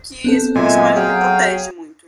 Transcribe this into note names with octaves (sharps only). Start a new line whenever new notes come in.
B3 C4 A4
A#2 F#3 G#3 E5 G#5
F#3 G#4 F5 G5